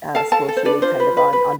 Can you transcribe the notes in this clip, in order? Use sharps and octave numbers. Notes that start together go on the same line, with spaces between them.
A4 F5 A5
A4 F5 A5
A4
C5
D4 B4 D5
F4 C5
B4
B4
B4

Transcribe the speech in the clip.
uh, school shootings kind of on on